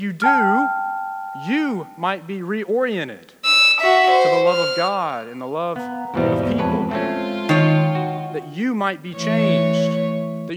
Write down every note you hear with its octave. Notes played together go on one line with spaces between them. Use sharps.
G5 A5 F6
E6
F#4 E5
C5
F6
B3 F5 A#5
E2 G#2 B2 G3 B3 E4 C5
F2 G#3 G4 B4 C#5 A5
A3 C4 C#4 F4
D#3 C#5
F#4
E3 A3 C#5